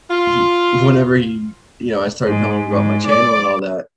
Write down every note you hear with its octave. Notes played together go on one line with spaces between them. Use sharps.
F4
G#2
G#2
D5